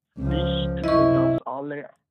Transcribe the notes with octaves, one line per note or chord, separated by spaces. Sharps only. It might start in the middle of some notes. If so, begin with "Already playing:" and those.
C#2 F3
F#2 C3 E4 D#5 C#6